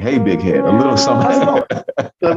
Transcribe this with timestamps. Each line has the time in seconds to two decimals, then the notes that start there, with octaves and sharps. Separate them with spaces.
0.12 A#3
0.51 C#4